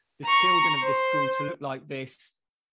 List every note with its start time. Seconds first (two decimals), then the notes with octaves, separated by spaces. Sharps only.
0.24 A#5 C#6
0.81 C5